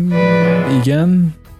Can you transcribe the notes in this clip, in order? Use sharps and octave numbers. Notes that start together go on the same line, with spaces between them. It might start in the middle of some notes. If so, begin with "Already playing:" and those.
A2 E3 G#3 B4 D5
C#3 E3 G#3 B3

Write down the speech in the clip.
igen,